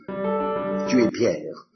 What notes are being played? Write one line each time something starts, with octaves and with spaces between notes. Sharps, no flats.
G3
A4
D4
G3
A4
G3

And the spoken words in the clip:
Tu es pierre.